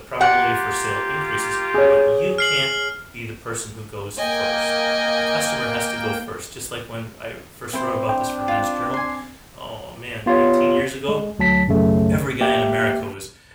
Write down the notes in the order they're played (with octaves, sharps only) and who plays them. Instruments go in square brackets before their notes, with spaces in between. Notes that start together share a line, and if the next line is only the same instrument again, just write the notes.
[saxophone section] A#3 F4 G4 [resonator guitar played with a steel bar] F#5
[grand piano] G#4 C#5
[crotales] F6 C7 F#7
[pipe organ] A#3 G5 [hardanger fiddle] D#5 G#5
[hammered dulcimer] C4 [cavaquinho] E4 C5
[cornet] D4 [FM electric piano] G5
[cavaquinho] F4
G#5 C6
[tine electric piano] B3 F4 G4 C#5
G#3
D2 F#3 A5 B6
B1 F#2 C#3 A3
A#3 G4 E5 G5